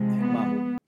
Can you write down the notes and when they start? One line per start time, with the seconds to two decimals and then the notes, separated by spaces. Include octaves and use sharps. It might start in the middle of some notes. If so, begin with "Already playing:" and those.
Already playing: C3 F3 G#3
0.18 B3